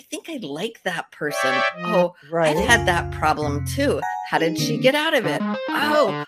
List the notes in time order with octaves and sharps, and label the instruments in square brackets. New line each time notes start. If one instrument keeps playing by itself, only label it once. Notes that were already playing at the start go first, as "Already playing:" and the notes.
[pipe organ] C#5 D5 E5 G5
F3 D#5
[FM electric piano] C#2 F#3 G#4 C5 A5
C2 F2 C#3 F4 F5 G#5
F2 C3
F#5 G#5 A#5 A#6
D#4 G#4
D3 D#3 A#3 C4 D4
[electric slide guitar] D3
G#3
C5
D#4
A2
E5
D3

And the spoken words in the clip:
think I like that person. Oh, right. I've had that problem too. How did she get out of it? Oh,